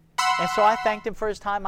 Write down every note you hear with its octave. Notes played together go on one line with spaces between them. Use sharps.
F#5 B5 C6 E6